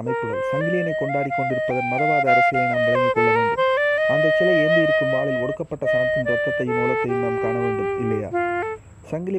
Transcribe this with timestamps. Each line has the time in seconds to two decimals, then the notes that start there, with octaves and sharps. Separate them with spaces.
0.05 A#4
0.33 C5
0.61 D5
0.88 D#5
1.09 F5
1.29 F5
1.50 D#5
1.70 G5
1.98 F5
2.26 F5
2.53 F5
2.74 D#5
2.95 C5
3.15 A4
3.36 A#4
3.57 C5
3.77 D5
3.98 D#5
5.84 D#5
6.25 D5
6.66 A4
7.08 G4
8.31 F4
8.62 A4